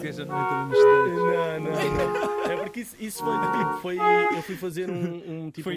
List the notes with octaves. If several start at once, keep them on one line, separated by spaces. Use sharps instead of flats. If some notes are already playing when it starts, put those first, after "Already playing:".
Already playing: A#1 A#2 F3
F#4 A#4
G#4 B4
G#4 B4
D2 D3 F3 F4 G#4
D2 D3 F3 F#4 A#4
F4 G#4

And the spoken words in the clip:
gajo já não entra nos States. Não, não, não. É porque isso, isso foi do tipo, foi, eu fui fazer um, um tipo Foi